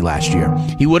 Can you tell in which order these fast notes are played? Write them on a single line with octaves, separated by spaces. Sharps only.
D#3 E3 B3 G2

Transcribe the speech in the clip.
last year. He would